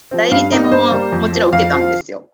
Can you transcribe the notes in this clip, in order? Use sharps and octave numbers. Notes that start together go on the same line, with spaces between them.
F3 C4
G2 F5
G3 A#3 D#4
D#5
G2 C5
G3 A#3
F2
F3 C4
F2 F5
F3 C4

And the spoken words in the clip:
代理店ももちろん受けたんですよ。